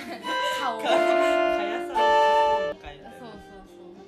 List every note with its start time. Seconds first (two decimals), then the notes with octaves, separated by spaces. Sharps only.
0.24 C5 B5
0.89 D4 F4 E5
1.95 A4 D5 A5